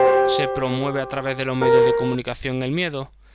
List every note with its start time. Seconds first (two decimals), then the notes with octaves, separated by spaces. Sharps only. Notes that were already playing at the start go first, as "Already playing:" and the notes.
Already playing: G4 C5
1.61 A#4